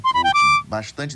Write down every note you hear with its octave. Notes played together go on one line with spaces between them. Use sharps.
C6
B5
G5
D6